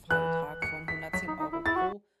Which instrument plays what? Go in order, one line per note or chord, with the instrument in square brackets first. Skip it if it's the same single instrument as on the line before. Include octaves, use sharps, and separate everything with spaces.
[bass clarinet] E3 [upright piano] F#6
[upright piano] C#7
B6
[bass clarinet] F#3 [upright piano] B6
[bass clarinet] D#4
D#4
E4
[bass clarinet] E4 [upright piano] A6
[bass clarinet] F#4